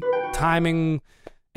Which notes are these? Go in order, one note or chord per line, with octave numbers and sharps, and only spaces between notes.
B4
G5
F#4
F5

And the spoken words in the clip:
timing,